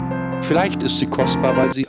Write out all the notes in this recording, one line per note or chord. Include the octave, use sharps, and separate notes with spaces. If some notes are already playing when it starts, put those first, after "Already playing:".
Already playing: C2 C3 F3
C5
C5
F2 D3 F3
D2 C3 F3 A#4
C5
A#4